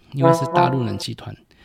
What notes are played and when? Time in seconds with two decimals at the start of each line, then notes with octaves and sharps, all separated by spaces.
0.23 E3
0.54 F3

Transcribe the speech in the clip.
因为是大陆冷气团，